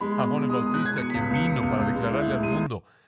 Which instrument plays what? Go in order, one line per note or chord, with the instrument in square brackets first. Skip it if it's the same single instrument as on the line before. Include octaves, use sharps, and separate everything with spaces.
[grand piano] G#3 B5
B2
G#3
G#3 D#6
B2 D#6
F#6
B2 G#6
B2 C#7
B6
C#2
B6
C#2 C#7
B2 C#7
C#2
C#2
G#3
E4
A2
G#3 D#7